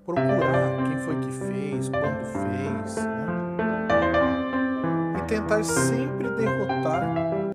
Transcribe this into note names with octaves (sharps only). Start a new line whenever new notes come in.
C3 E5
D5
C5
C3
D5
C4
C3
G3
C3
D5
A3 C5
G2
A3
A3
F3
A3
E2 D5
C5
D5
C4
C4
E3
E2
E3
A#4
C3 C5
G3
A#4
C3
C5
C3 G5
F5
E3
E5
G3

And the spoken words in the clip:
Procurar quem foi que fez, quando fez, né? E tentar sempre derrotar